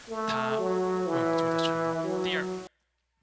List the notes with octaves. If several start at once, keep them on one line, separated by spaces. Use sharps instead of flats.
A3
F#3
E3
F#3